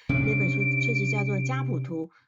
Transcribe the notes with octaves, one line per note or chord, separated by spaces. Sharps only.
C3 C#4 D4 D7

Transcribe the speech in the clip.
那本书，确实叫做家谱图